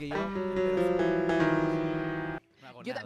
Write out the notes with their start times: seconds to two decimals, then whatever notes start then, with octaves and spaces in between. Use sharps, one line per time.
0.15 G3
0.35 F#3
0.56 F#3
0.77 F3
0.99 E3
1.29 E3
1.40 D#3